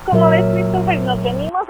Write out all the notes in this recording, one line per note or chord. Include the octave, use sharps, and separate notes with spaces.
A#2 F#3 A#4 E5